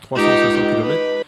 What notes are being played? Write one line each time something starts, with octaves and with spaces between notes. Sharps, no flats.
C#2 D#4 G4
B4